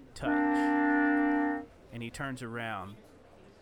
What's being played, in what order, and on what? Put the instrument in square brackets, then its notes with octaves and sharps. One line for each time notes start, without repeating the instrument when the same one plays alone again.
[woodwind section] A#3 C4 D4